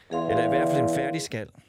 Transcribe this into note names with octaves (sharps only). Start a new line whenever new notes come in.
E2 G#4 F5 C6